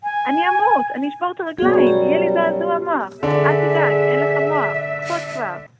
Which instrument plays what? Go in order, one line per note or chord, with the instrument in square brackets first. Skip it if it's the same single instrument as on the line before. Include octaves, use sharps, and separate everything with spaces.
[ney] G#5
[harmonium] F#2 F#3 G3 [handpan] B3 F#4 [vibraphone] G#4
[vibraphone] G4
[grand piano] D3 D4 [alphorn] G#4 [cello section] E5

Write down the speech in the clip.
אני אמות, אני אשבור את הרגליים, יהיה לי זעזוע מוח, אל תדאג, אין לך מוח, קפוץ כבר,